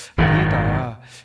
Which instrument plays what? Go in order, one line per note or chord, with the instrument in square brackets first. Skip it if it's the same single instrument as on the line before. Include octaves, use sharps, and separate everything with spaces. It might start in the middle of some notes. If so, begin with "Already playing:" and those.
[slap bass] G#1 F#2 A2 D#3